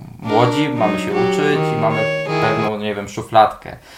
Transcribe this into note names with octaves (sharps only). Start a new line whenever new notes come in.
D4 A#4
F#3 D#4
F#3 F#4 G4
D#3
C#5
D#3 E4 G#4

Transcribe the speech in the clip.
młodzi, mamy się uczyć i mamy pewną, nie wiem, szufladkę.